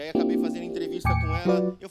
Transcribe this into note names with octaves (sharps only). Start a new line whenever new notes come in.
A#3 C4 D4 E4 F4 G4
D#2 A2 G5 G#5 D6 C#7
F#3 F4 F#4 B4 D5